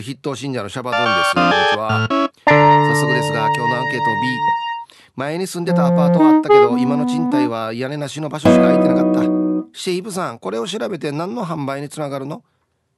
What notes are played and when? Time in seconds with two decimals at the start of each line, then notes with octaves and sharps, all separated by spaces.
0.92 D5 F5 A5
1.06 D5 G5 C#6 F6
1.37 F3 C4 D4 F5 D#6
1.51 G#4 A4 D5 G5 G#5
1.89 A2 F6
2.10 C#4 E4
2.47 D3 D4 A#5
5.67 F3
6.19 D#4
6.49 G#4
6.69 B3
7.32 D4
8.45 F#3 B3 D#4 E4 E5 F5